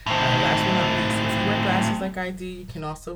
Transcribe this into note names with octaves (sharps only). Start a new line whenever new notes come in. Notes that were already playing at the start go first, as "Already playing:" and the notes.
A2 C4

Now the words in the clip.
Uh, last but not least, if you wear glasses like I do, you can also